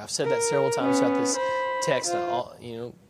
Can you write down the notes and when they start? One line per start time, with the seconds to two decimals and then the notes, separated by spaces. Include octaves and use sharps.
0.24 A#4
0.82 B3 C#4
1.36 C5 B5
2.05 F4 C5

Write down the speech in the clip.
I've said that several times throughout this text. Now, you know,